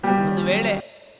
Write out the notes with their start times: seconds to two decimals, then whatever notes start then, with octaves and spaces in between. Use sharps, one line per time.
0.03 G3 A#3 G4
0.17 D#3
0.31 C#4
0.46 F#3
0.60 A#3